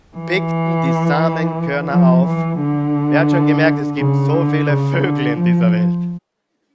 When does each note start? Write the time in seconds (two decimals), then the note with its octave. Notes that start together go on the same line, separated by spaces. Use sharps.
0.18 E3
1.91 F3
2.26 E3
2.60 D3
3.99 C#3
4.34 D3
4.69 C#3
5.04 D3
5.38 F3